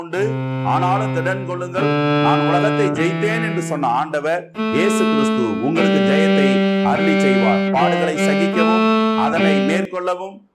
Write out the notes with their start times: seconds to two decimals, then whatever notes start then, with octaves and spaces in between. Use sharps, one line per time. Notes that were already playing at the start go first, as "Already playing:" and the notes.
0.17 C3
1.77 D3
2.97 E3
4.56 A3
5.76 G3
6.95 G3
7.76 F3
8.16 G3
8.56 A3
9.35 G3